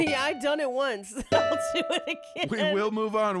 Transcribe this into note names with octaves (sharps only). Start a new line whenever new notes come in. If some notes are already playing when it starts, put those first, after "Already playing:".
F#5
D5 E5